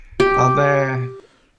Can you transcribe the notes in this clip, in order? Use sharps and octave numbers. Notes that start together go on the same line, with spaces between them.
G4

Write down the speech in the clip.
han, uh,